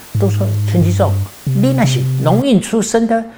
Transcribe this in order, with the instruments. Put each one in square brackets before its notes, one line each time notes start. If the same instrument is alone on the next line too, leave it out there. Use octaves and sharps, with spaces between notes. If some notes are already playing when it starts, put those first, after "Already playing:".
[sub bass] G#2
G2
C3
C3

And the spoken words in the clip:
都说，陈其仲，你那是农运出身的，